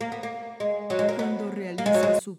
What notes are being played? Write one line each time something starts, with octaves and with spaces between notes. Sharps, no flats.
A#3
B3
A#3
G#3
F#3
G#3
A#3
B3
A#3
G#3
F#3
G#3